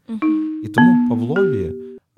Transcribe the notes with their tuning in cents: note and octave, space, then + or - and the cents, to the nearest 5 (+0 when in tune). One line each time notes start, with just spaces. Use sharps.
D#4 +5
B3 -35
G4 -10